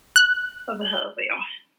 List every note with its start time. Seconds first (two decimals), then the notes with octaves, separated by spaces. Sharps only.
0.16 F#6